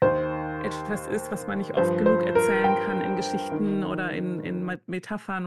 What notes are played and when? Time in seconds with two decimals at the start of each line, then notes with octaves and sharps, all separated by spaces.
0.02 D#2 D#3 C5
1.77 G2 F3 C5
2.06 C5
2.35 A#4
2.64 G5
3.52 D#3